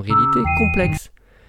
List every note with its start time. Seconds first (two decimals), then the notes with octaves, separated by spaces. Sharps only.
0.10 C#3 A#5 D6 E6
0.44 E2 G5 C7 D#7
0.82 A1 G2 D#3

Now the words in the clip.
réalité complexe,